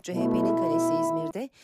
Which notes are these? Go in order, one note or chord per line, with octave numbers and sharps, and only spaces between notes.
B2 A3 E4